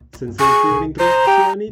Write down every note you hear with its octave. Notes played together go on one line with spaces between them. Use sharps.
G#4 C#6
C5 A#5
G4